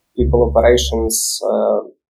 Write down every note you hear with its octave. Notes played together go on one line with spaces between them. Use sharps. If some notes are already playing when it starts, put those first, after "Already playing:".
C#2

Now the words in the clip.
People Operations е,